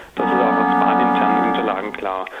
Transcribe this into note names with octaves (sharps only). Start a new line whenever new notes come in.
D3 F#3 G3 A#3 B3 C#4